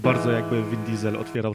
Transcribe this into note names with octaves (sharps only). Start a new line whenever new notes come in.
G#2 E3 G#3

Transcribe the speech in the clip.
bardzo, jakby Vin Diesel otwierał